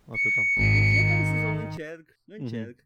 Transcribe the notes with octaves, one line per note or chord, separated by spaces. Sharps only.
C#7
G#1
D#3